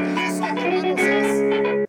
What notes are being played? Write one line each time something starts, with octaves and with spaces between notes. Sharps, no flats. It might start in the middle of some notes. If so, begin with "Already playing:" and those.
Already playing: D3 F#3 A3 D4
B5
A5
B4
F4
F#4
F#4
C#3 G#3 C#4 F#4
G#4
A4
A4
B4